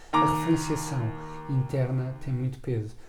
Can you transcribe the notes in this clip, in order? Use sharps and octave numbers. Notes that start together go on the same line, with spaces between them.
D#2 A#5 D6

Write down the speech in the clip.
A referenciação interna tem muito peso.